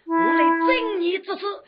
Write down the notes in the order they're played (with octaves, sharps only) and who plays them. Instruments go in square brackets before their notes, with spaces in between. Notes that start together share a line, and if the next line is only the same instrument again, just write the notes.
[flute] E4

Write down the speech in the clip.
我来正义之师，